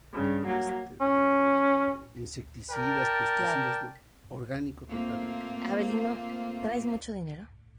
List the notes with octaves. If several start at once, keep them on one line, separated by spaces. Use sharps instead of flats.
G2 C#3
F#3 A#3
C#4
A#4 D5 G5 A5
A3 A#3 C4 F4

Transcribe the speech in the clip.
este de insecticidas, pesticidas, no, orgánico totalmente. Abelino, ¿traes mucho dinero?